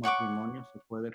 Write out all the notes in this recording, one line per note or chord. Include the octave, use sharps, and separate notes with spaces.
C#5 F#5 C#6 D6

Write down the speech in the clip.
matrimonio se puede